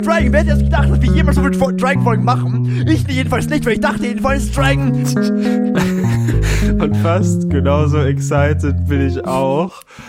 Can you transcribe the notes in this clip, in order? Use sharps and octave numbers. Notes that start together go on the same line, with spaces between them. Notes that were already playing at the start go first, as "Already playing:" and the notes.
Already playing: G#3 F#4
C#2
C#2
C#2
F#3
F#3
F#3
B2
B2
B2
F#2
D#3
A#3
G#3
G#3
A#1
C#3
B3
G#3
B3
F#3
A#2
G#1
G#3
G#2
F3
F2
C#3
C#3
F2
F2
F4
F#3